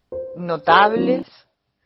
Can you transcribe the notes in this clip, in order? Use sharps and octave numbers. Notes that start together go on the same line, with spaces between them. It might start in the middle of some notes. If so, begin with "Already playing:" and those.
C5
G4 A4 C#5 D5
F#3 C4 D4 E4 F#4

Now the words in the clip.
notables.